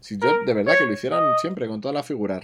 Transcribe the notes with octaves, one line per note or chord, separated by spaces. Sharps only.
A#4
C#5
D#5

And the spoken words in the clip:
Si yo de verdad que lo hicieran siempre con todas las figuras.